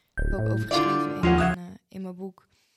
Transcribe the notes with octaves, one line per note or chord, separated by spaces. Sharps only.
D1 G6
A2
D3 E4 F4 D5
D#2 F3 G#3 C#4 F4 F#5
C#3 E5 F#5 D#6 F#6 G#6